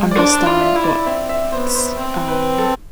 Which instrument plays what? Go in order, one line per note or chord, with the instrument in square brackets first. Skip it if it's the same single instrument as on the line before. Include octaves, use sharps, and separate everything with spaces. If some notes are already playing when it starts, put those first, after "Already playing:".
[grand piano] D5
[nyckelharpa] D4 [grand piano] C5
[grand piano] D5
[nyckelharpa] F4
[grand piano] E5
[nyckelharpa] E4
[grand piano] D5
[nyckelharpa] C4 [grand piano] E5
[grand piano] E5
[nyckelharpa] B3 [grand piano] C5
[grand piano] C5
[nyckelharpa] C4 [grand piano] C5
[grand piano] B4
A4